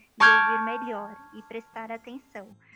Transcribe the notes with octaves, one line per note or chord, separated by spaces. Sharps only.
A5 C#6 D6 F6 G6 G#6